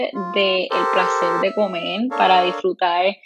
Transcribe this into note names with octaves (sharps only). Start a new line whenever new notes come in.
F4
G4 A4 A#4 C5
E5
D4 A4 A#4 C#5 F5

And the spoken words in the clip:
del placer de comer, para disfrutar